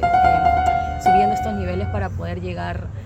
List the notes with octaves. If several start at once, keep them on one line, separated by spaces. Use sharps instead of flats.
F5
F#5
F5
F#5
F5
F#5
F5
F#5